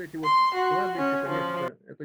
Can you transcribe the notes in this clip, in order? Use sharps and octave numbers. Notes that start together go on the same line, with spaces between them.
C6
F#4
C#4
F3